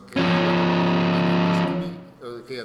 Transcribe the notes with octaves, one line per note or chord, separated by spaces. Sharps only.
F3 C#4